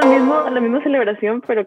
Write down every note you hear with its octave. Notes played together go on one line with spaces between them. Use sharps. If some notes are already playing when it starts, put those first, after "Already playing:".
E3 A#3 C4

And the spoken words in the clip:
el mismo, la misma celebración, pero